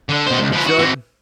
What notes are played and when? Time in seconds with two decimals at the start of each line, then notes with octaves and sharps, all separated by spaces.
0.09 D3
0.27 B2 C5
0.40 C#2
0.52 F3 B4
0.66 F#4
0.79 C4 F#4